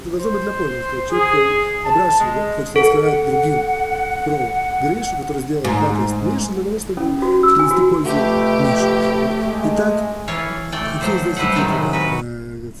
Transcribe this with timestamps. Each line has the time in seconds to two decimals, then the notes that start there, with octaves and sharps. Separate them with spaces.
0.19 C5
1.12 G#4
1.85 A5
2.19 G#3
2.76 A4 F#5
5.65 G#2
6.97 C#4
7.22 F#4
7.43 E6
7.59 G#5
7.71 F#4
8.05 F2 C3 A3 G4 B4
9.47 G#3
10.28 E3 C#5 F5 A5
10.72 A3 D5 G5
11.01 F3 F#3 C5
11.37 G3 B4 C5 E5 F#5
11.55 A2 C3 D#3 F#3 G#3
11.93 F#4 B4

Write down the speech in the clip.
Это должно быть для пользы. Он сказал, человек, э, Абраша хочет рассказать другим про Гришу, который сделал пакость Мише, для того, чтобы принести пользу Мише. Вот. Итак, какие здесь какие-то э,